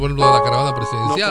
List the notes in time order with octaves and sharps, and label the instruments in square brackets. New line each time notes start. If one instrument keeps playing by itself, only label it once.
[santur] G#3 C#5